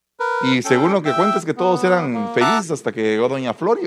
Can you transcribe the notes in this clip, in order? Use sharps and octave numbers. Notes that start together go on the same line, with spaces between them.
A#4 B4
C#4 A4 G5
E5 G5 E6
B3
A#3
E5 F#5 A5 A#5 D6 F#6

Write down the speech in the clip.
Y según lo que cuenta es que todos eran felices hasta que llegó Doña Flori,